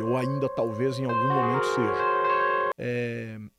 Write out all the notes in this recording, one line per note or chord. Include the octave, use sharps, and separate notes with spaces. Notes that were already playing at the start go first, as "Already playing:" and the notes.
Already playing: C5 C#5
C5
F#4
G#4
A#4
C#5
C5
C5
C#5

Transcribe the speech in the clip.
ou ainda talvez em algum momento seja. É,